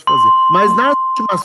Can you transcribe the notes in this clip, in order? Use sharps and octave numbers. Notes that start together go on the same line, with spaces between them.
C6